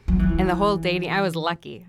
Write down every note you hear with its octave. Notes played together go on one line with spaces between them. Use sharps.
F#3
E3